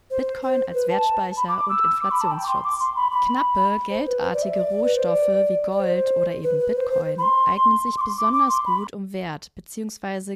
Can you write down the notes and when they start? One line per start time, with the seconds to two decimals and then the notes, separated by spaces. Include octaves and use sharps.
0.11 C5
0.42 C5
0.74 B4
0.90 A5
1.37 B5
1.48 D6
1.59 D6
1.69 E6
2.01 D6
2.11 B5
2.21 A5
2.32 G5
2.44 D6
2.48 C6
2.64 D6
2.79 C6
2.96 B5
3.11 B5
3.90 C5
4.07 B4
4.22 C5
4.33 D5
4.42 E5
4.53 D5
4.70 D5
4.85 B4
4.95 C5
5.06 D5
5.72 D5
5.80 C5
6.43 B4
6.59 B4
6.75 C5
6.90 C5
7.18 B5
7.22 C6
7.97 D6
8.01 C6
8.18 D6
8.33 D6
8.49 C6
8.65 B5